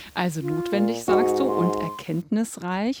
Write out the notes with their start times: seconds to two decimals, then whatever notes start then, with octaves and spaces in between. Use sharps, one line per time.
0.41 F4
0.73 A#2
1.08 G#2 F#4 D#5
1.48 C6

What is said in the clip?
Also notwendig, sagst du, und erkenntnisreich.